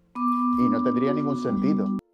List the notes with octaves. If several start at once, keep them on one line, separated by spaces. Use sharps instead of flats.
B3 D6
D4
F#4
G3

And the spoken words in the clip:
Y no tendría ningún sentido,